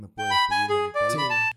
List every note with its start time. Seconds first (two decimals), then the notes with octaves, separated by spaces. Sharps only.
0.19 G5
0.31 B5
0.51 G#5
0.69 G#4
0.95 D5
1.18 B5
1.30 A5